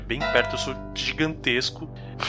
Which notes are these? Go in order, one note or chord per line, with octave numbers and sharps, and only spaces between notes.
B4 E5 F5 A#5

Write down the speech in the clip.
Bem perto, eu sou gigantesco.